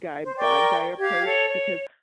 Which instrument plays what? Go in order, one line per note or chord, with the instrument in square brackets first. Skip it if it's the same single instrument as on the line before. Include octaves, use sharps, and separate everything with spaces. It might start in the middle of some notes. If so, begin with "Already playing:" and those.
[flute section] C5
A#4 D5 G5 C#6
G4 F5 G#6
A4 C#5
C#5